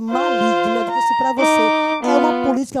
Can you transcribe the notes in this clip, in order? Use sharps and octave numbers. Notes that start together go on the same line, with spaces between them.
F4 C5
A#5
D#4 D6
B3 F4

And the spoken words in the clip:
maligna, digo assim para você, é uma política